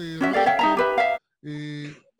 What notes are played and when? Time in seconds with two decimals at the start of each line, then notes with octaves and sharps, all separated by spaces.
0.21 C#4 F#4 E5
0.33 G4 A4 D5 F5
0.46 C#5 E5 F5 G5
0.59 D#4 E5 A#5
0.77 G4 B4 E5
0.98 E5 F5